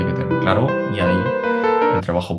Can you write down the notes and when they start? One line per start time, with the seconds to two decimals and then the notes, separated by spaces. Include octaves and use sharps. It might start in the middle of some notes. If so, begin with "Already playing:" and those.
Already playing: C3 G3 B4
0.31 E3 B4
0.68 G3 C5
1.01 C5
1.06 A#3 B4
1.26 C5
1.44 A#3 B4
1.64 A4
1.82 D4 A#4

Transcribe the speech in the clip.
hay que tener claro. Y ahí el trabajo